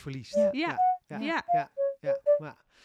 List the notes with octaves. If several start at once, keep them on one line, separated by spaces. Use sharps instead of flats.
D5
F#5
F5
C#5
C#5
D5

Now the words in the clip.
verliest. Ja. Ja, ja, ja. maar